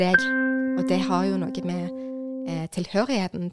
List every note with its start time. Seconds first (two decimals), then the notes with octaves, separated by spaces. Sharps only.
0.14 C4 G6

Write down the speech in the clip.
deg. Og det har jo noe med eh, tilhørigheten